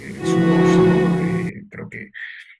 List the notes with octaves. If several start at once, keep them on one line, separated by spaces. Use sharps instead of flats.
D2 E3 F3 F#4